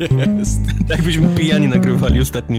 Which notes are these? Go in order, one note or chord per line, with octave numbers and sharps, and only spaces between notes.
C3
G#3
G#1
F3
G3
F#3
C#2